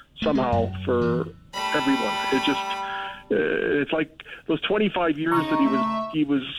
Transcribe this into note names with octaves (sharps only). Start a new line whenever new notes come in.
A3
G#3
F#2
E3
G3 A3 B5
C#3 D#4 A#5 C#6
A3 E5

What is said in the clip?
somehow for everyone. It just, uh, it's like those 25 years that he was he was